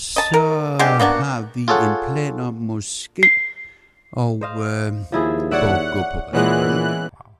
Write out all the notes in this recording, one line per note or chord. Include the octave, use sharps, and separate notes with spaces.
D#5 A5
A#4
G#3 B3 D4 G4
A#3 B3 D4 F#4
F4 G#4 A4 C#5 F#5
C7
C5 D#5 F5
D#2 F3 E4 G#4
C#5 D5 E5 F#5
A#2 E3 G#3 B3 C#4 F#6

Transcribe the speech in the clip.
så har vi en plan om måske at øh, på, gå på restaurant. Wow.